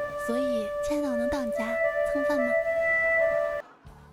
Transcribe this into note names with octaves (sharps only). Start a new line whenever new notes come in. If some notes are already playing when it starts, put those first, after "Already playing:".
Already playing: D5
E5
D5
D5
E5
E5
D5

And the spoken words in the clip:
所以，亲爱的，我能到你家蹭饭吗？